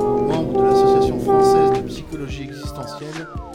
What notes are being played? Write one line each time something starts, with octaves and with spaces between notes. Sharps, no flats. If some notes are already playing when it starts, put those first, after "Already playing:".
Already playing: C2 B2 G#4
G4
G4